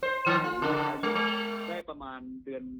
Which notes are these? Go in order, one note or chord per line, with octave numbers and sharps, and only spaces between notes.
C5
D#3
F4
C#3
G#3
G#3